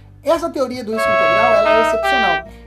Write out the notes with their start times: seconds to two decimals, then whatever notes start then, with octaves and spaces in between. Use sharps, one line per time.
0.98 C#5 E5
1.65 D#4
2.04 G4